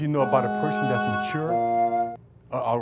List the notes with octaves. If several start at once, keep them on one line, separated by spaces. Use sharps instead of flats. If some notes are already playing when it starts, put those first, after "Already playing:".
G#3 F#4
A#2 F5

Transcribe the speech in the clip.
you know about a person that's mature, uh,